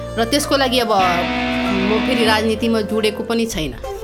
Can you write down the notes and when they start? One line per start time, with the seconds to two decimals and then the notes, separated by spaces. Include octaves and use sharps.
0.99 B3 D#4